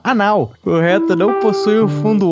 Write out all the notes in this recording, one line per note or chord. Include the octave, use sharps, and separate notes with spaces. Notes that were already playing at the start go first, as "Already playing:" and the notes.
E4
G4
D3